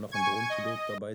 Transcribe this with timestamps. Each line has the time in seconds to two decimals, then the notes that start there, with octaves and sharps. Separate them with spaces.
0.12 G#5 C#6 G#6
0.50 D#5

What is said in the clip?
noch einen Drohnenpilot dabei,